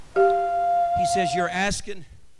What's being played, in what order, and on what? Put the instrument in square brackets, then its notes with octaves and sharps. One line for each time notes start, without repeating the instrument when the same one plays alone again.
[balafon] G4 [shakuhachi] F5